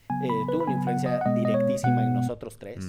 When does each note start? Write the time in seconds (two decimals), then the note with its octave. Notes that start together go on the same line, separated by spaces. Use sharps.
0.10 C#3 F#3 B3 G#5
0.29 B5
0.48 B4
0.61 B5
0.67 C#3 F#3 B3 G#5
0.87 F#5
1.06 D#5
1.21 F#5
1.25 B2 G#3 B3 D#5
1.45 D#5
1.54 C#5
1.83 B2 G#3 B3 F#5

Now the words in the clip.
Eh, tuvo una influencia directísima en nosotros tres, Mm.